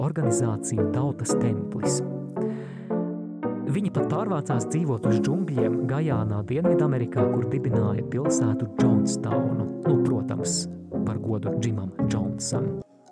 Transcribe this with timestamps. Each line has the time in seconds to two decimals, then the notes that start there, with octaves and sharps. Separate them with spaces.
0.22 E3 A3 C#4 F4
0.76 G2 E3 A3 D4
1.29 C#3 F3 G#3 B3 D#4
1.83 C#3 F#3 B3 D4
2.36 C#3 F#3 A3
2.90 F3 A3 D4
3.43 A#2 G3 B3 D#4
3.96 A#2 F#3 A3 D4 F#4
4.50 E3 G3 A#3 D#4 F#4
5.03 E3 G#3 C#4 F4
5.57 A2 E3 A3 C4 F4
6.11 F2 D3 F3
6.64 F3 A3 C4 F4
7.17 B2 G3 B3 D#4 F#4
7.71 F2 C3 D#3 G3 A#3
8.25 E3 A3 C4 E4
8.78 C3 F3 G#3 C4 E4
9.31 C3 E3 G#3 C#4 F4
9.85 B2 G3 C4 F4
10.38 F2 D3 F3
10.92 F#2 C#3 F3 G#3 C4
11.46 E3 G3 B3
11.99 E2 B2 G#3 C#4
12.52 F2 C#3 E3 G3